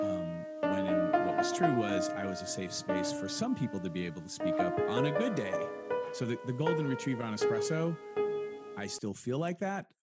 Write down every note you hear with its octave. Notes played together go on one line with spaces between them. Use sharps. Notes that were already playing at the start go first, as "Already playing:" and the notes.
Already playing: D#4
D4
D#4
F4
F4
F4
D#4
D4
D#4
F4
G#4
B4
D5
D5
B4
A#4
G#4
G#4